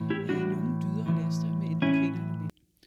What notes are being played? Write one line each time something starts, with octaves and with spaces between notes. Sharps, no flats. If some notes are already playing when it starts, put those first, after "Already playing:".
Already playing: A2 E3
E4 G4
A2 E3 D4 F#4
A2 E3
A2 E3 C#4 E4